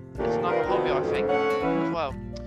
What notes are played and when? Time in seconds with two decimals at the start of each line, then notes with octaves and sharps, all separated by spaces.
0.17 D#2 A#2 A3 A#3 D4 G4
0.48 C4 D#4 F4 A#4 B4 D5
0.66 D#3 F3 B3 C4 D#4 F#4
1.01 F2 G#2 C#4
1.28 D3 A3 C#4 C#5 F#5
1.61 E3 C#4